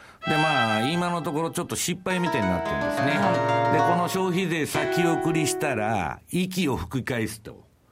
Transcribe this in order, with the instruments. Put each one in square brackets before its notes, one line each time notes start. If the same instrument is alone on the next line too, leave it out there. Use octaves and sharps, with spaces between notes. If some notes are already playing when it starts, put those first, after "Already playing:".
[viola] E5 G5
[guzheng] A#4
E4
F#5
G#3
D4
C#3
A#4
A#2
A#4
F5
A#4
F#4
[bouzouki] E4 F#4 F#5 G5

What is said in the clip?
で、まあ、今のところちょっと失敗みたいになってるんですね。はい、で、この消費税先送りしたら、息を吹き返すと。